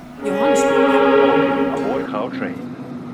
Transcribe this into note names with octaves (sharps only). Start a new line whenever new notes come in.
C#4 G#4 A#4